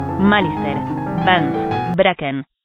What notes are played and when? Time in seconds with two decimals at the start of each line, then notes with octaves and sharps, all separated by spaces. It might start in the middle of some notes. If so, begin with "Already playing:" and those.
Already playing: F2 C#3 F#5 G#5
0.08 E3 A5
0.24 G#2 A5
0.41 D#3 A#5
0.57 G#3 G#5
0.73 C3 A5
0.90 D#3
0.97 G#5
1.06 G3
1.18 G5
1.22 A2 G#5
1.38 E3 F#5
1.54 A3 G5
1.71 B2 G#5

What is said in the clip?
Malister, Vance, Bracken,